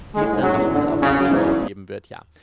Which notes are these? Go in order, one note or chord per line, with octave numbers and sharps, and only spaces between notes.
G#3
A2
G#2
F#2 F#3
E2
D3
E2
F#2 C#3
F#2
E2 G#2